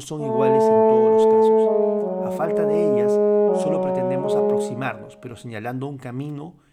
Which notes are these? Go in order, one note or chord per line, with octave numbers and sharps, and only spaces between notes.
A3
G#3
F#3
G#3
F#3
G#3